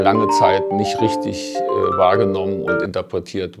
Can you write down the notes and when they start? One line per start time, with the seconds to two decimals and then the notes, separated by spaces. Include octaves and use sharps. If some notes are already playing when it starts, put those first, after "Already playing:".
Already playing: D4 G4 A#4 D5
0.15 C6
0.29 A#5
0.42 G4 D5 A5
0.71 G5
0.85 F5
0.98 D4 A4 C5 A5
1.55 G4 C5 F5
1.69 C6
1.83 D6
1.92 E6
2.01 D6
2.12 G4 A#4 D5
2.67 E4 A4 D5 F6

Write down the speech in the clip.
lange Zeit nicht richtig äh, wahrgenommen und interpretiert